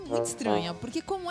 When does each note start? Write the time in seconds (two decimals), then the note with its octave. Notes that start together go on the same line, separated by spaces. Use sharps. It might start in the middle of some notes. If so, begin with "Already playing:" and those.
0.10 A#2
0.45 G#2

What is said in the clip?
muito estranha. Porque como